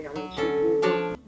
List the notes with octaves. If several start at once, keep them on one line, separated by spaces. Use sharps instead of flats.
F#3
D3 C#4 A4
F3 D4 C#5 D5 A5